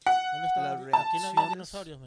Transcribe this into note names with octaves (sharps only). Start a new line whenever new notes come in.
F#5
A5
A5